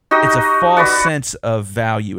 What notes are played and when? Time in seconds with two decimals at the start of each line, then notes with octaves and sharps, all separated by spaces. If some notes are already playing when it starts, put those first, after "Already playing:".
0.11 D#4 F#4 G4 D#5
0.77 F#4 B4 D5 F#5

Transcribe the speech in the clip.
it's a false sense of value.